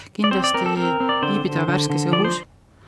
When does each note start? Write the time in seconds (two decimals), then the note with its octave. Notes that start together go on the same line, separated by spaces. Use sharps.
0.24 D5
0.31 C4 C5
0.44 D5
0.54 C4 A#4
0.66 A4
0.77 C4 A#4
1.00 C4
1.09 D5
1.22 D3 C5
1.45 D3
1.68 D3
1.90 D3
2.12 F3 D5
2.25 C5